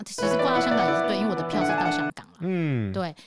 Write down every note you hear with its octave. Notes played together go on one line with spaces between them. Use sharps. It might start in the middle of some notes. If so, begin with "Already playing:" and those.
B4
E3 C#5
B4
B3 D5
E5
E4 F#5
E5
B3 D5
F#5
E4 D5
B3
B3
E3
D3 E5
F#5
D4 G#5
A5
D4 F#5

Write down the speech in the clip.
其实挂到香港也是对，因为我的票是到香港了，嗯，对。